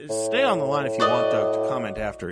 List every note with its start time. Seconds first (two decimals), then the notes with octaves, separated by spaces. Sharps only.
0.10 A2
1.00 F#4 D5 D#5